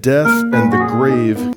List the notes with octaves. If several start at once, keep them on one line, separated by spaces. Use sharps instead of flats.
A#3 A#4
A#2 B4
F#4
A#2 G#4
D#4
B3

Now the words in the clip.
death and the grave